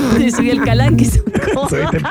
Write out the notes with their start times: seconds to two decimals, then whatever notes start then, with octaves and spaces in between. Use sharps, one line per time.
0.12 A#3
0.39 C#4
0.52 C#4
0.65 C2 A#2
0.93 A#3